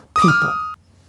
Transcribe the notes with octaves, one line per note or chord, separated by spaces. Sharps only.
D#6
D6
F6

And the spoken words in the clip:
people.